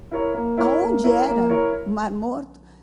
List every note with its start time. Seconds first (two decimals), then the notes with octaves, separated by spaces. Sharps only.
0.11 E4 A#4 C#5
0.34 A#3
0.57 E4 A#4 C#5
0.81 A#3
1.04 E4 A#4 C#5
1.26 A#3
1.49 E4 A#4 C#5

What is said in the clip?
Aonde era o Mar Morto,